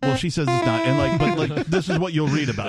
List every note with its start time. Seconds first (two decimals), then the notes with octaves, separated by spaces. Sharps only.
0.03 C4
0.48 F4
0.62 E4
1.20 F4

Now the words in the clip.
well she says it's not and like but like this is what you'll read about